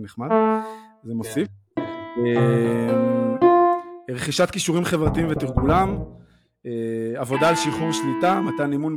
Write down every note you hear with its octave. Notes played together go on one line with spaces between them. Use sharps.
A3
E4
C3
F2
C4
F4
D#1 C2 G#2
G#2
C3
D1 G2 A#2 B3
C#2 B2 D3
A#1 D#3
E4 A5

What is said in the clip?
נחמד, זה מוסיף. כן. כן. אמ, רכישת כישורים חברתיים ותרגולם, אה, עבודה על שחרור שליטה, מתן אימון